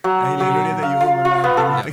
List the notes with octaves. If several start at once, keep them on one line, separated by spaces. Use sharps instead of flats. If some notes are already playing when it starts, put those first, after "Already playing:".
F#3
F#3
F5
F4
F4
B3
A4